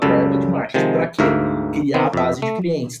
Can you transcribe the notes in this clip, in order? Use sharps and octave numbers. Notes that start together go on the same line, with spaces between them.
C#2 F#2 C#3 G3 A4
C3 D#3 F3 G#3
D2 G#2 A#3 A#4 E5
D#3 B3 C4
F2 E5
A3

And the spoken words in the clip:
verba de marketing. Para quê? Criar base de clientes,